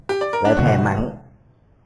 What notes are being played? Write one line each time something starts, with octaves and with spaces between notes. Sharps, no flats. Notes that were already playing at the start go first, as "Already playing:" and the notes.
G4
D5
A#4
D4
F#4